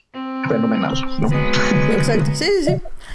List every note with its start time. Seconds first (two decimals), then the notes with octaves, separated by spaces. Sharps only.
0.14 C4
1.31 F#3 G#3 B3